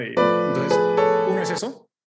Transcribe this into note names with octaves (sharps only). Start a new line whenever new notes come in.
A2 F3 B4 D5
G#4 B4
A4 C#5